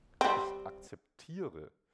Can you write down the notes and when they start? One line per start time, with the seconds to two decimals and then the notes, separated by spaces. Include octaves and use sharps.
0.21 G3 C4